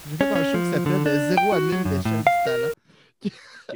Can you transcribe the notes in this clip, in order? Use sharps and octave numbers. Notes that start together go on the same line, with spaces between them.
C#4
C#4
F3
D3
D4
G5
F#4
F#3
F#2
A2
F5
A#4